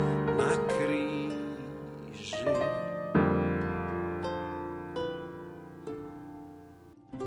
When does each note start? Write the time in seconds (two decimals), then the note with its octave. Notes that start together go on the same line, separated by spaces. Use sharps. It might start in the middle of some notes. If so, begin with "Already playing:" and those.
Already playing: D2 D3 G3 A#4
0.27 A#4
0.39 G#4
0.49 A#4
0.69 C5
2.33 D#5
2.46 D5
2.61 D#5
3.14 F2 D3 G3 A#3